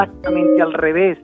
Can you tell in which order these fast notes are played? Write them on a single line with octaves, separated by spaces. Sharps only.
C#5 D#4 C5